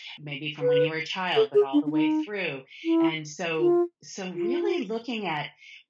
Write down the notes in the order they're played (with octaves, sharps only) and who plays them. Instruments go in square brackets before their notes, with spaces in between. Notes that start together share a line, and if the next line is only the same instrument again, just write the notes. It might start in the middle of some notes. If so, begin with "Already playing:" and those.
[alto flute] B4
A4
G#4
D4
D4
D#4
E4
F4
F4